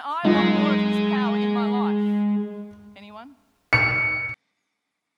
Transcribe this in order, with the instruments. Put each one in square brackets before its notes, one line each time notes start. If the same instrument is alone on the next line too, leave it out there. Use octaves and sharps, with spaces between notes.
[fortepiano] F#2 D#4 F4 [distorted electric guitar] G#3
[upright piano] C#7